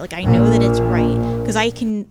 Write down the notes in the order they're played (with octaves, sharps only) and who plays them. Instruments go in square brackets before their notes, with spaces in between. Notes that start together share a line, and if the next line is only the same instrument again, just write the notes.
[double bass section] A#1 A#2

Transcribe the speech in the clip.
Like I right. know that it's right because I can.